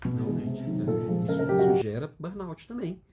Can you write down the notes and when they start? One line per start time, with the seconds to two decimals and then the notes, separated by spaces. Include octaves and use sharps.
0.05 B2
0.25 G#3
0.46 C3
0.67 D#3 F#3
0.87 A#2 A4
1.08 F3 G#3
1.28 C#3 A#4
1.39 A#4
1.49 F#3 G4
1.59 F#4